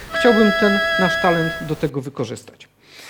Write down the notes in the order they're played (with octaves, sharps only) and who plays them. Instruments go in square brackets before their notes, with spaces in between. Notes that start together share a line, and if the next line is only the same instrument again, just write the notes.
[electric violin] E5 G#6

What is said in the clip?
Chciałbym ten nasz talent do tego wykorzystać.